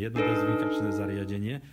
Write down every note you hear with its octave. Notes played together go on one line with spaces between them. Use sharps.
D4 D#4 A4 B4